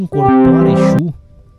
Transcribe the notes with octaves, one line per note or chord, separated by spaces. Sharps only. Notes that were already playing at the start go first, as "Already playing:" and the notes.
G4
C4
E3
G3
G4